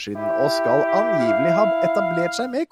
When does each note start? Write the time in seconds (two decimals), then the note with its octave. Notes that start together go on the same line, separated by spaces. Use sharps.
0.15 E4 G4
1.20 F5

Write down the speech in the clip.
siden, og skal angivelig ha etablert seg med